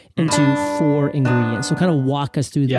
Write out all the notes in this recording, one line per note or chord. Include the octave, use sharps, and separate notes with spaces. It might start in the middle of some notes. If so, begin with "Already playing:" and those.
G2 D4
G#2 B3 D4